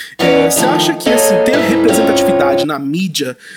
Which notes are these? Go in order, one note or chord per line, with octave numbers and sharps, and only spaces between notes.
E2 B3 C#4 D#4 B4 D5
D#3 F3 G#3 A3 D#4
F#3 A#3 G#4 A4 C#5 D#5
G#2 G3 A#3 E4 A4 B4
G#2 C4 C#4 F4 C#5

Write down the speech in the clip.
É, você acha que assim ter representatividade na mídia